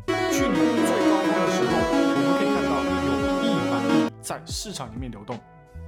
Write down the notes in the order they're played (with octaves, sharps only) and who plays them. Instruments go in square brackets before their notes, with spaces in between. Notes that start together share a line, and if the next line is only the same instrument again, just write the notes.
[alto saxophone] E4 [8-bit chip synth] F#4
[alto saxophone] C#4
B3
[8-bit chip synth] D#4
[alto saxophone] A#3
[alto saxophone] F#3 [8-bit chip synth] E4
[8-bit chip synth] D#4
[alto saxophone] E3 [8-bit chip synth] E4
[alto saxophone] F#3
[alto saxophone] F#3 [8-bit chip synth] F#4
[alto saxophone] A#3 [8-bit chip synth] F#4
[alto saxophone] E3 [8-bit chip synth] E4
[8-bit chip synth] C#4
[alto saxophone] E3
[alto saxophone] F#3 [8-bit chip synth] C#4
[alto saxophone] G#3
F#3
F#3
G#3
F#3
E3
F#3
A#3
[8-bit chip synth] D#4